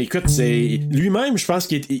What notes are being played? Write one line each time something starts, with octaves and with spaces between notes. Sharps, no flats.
D3